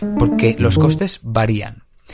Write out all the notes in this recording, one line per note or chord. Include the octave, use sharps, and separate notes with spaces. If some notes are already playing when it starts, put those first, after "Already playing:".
G#3
D4
A3
F#2
D#3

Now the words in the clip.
porque los costes varían.